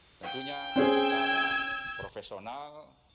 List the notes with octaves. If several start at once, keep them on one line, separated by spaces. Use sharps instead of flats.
G5
C4 C#4 G#4 E6 G#6